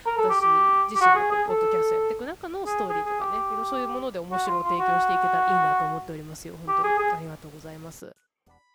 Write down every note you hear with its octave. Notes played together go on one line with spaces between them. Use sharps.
A#4
A4
G4
G4
G4
F#4
G#4
G#4
A4
G#4
G#4
G#4
G4
F#4
F4
F4
F#4
G4
G#4
G#4